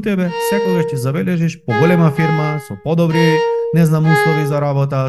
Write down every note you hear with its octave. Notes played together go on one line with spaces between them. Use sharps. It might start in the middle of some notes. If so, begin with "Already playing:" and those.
A#4
G#4
G#4
A#4
G#4